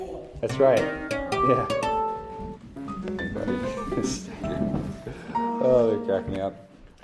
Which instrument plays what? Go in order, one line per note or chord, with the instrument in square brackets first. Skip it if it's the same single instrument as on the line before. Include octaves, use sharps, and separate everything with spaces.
[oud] C3
D#3
C#4
G4
C#5
A4
[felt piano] C#3
D#6
F#3
A6
G#2
B3
C5
D6
G4
C3
[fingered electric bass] F1 D#2 [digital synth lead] G3 [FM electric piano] E5
[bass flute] A#3 [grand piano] A#5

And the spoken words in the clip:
That's right. Yeah. Hey, buddy. oh, they crack me up.